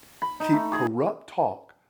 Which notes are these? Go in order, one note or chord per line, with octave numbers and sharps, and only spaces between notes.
B5
D#4
A3
G#4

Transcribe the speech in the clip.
Keep corrupt talk